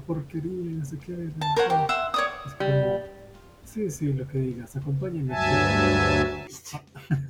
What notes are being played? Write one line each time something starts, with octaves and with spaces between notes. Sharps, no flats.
A5
A#4 C5 C#5 F#5
G4
E5 F#5 C6
C#5 D5 D#6
G3
D2 G2 F#3 E5 G#5 A5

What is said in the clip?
porquería y no sé qué. ta, ta, ta". Es como, sí, sí, lo que digas, acompáñenme aquí a la lavadora.